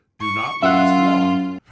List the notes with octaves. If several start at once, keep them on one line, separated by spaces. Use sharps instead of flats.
C#6
F#2 F4 E5 F#5